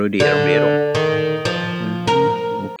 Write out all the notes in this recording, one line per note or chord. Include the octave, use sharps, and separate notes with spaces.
D3
D#3
F3
A#4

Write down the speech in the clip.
och idéer om det då. Eh, och